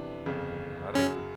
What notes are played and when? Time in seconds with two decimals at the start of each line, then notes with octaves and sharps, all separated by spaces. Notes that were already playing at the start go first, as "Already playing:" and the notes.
Already playing: C3 E3 B3 D4
0.26 G1 F2 C#3
0.94 F#2 C#3 F#3 C#4